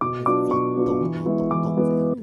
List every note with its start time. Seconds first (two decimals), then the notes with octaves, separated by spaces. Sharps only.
0.01 B2 D6
0.26 F#3 B3 D4 F4 D6
0.51 B2 C#6
0.75 F#3 B3 D4 F4
1.01 E3
1.26 G#3 B3 E4
1.51 E3 D6
1.75 G#3 B3 E4